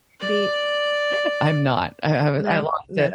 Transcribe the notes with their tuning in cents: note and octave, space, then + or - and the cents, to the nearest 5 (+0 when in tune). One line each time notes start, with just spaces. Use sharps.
D5 +0